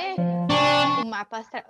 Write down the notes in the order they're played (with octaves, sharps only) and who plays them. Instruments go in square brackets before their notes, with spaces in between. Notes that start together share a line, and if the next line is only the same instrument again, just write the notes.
[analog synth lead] F3
[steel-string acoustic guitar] C3 G#5 [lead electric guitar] D4 [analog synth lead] C#6